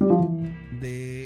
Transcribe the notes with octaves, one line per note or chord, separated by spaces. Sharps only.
G3
F3
E3